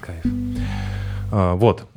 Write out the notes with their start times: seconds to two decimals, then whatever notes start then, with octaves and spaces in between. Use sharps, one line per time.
0.24 G1 B3
0.57 G1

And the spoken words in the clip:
Кайф. А, вот.